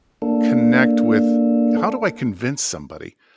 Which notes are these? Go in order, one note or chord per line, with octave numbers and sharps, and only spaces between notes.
A#3 D4 A4